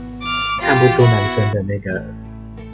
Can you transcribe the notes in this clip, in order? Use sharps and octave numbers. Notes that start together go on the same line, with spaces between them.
D6 F6
F4 G4
E4 F#4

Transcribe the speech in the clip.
看不出男生的那个，